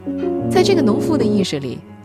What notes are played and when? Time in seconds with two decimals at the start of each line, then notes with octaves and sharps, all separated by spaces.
0.06 C#4
0.22 F4
0.39 A#2
0.55 G#3
0.71 C#4
0.88 F4
1.03 A#2
1.20 G#3